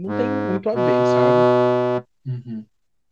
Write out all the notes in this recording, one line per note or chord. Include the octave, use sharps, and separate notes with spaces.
G#2
B2